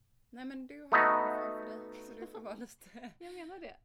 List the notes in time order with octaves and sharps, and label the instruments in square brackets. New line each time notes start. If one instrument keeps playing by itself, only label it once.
[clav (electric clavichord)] A3 B3 D#4 F#4